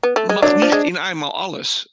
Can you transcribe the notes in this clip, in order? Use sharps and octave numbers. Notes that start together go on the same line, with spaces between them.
B3
A3
G#3
F#3 D4
F3
G#3